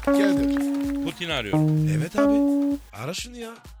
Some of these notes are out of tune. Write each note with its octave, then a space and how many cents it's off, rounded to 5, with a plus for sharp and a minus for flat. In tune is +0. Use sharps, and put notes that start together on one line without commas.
C#4 +20
D#3 -15
C#4 +35